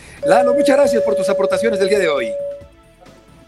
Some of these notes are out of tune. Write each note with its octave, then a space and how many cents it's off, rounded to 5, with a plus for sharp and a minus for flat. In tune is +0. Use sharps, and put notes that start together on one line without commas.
C#5 +40